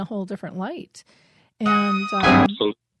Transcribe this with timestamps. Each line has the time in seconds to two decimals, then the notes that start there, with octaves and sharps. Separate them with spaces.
1.66 F#5 D#6
2.23 G#1 G2 C4 E4 G#4 F#5 G#5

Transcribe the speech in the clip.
a whole different light and um, Absolutely.